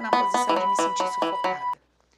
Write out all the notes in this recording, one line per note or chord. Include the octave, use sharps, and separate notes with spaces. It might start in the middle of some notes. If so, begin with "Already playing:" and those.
Already playing: B5
B3
B3
E3
F#3
E3
F#3
E3
F#3 B5